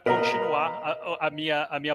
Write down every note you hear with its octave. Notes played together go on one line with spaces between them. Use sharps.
A#4 B4 D#5 F5 A#5 B5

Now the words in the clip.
continuar a, a, minha, a minha